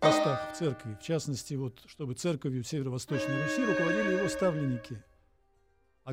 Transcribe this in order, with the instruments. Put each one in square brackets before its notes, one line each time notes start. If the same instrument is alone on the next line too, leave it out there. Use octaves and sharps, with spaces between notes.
[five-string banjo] D4 D#4 G4 D#5
[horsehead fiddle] D#4 C#5